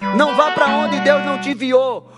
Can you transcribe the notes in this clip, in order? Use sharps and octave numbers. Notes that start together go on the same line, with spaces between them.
G3 B4
B3 G4 B4
F#4 A4
G4 B4
A3 F#4 A4
F#4
E4
G3 D4 F#4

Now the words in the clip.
Não vá para onde Deus não te enviou.